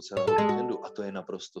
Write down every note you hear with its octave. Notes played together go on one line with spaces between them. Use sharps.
C#5
A4
G#3
F#4